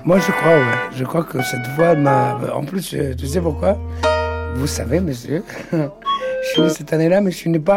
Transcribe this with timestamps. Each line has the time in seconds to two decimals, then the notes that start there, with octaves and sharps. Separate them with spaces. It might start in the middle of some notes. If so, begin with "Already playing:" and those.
0.15 D4 G4 B4 F#5
1.39 F#5
1.79 C#5
2.06 G#4
2.94 E2
4.03 A#4 D#5
6.05 C#6
6.19 C5
6.54 D#4 A#4 G7